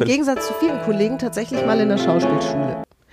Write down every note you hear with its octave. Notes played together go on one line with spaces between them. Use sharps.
E4 A4 D5
E3
C3 C4 D5
A3 F4
C#3 E3 A3 C#4